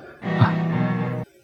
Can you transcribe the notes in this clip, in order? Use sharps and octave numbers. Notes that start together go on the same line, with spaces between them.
A#2 E3 G3 D#4 F#4
B2 D#3 F#3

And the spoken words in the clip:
啊，